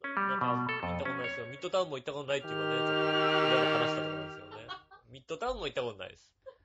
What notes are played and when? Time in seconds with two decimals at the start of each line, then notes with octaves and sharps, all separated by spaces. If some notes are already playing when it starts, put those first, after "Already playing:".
0.04 C#4
0.17 G3
0.41 B2
0.69 A4
0.83 F2
1.05 C#4
1.24 C#5
2.45 D#3 G4 F6